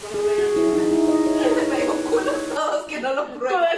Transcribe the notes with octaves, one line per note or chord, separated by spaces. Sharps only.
G#4
F#4
E4
D#4
E4
D#5
C#5
B4
C#5
B4
C#5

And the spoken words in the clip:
conocen a mi hermano. Me dijo culos todos que no lo prueben.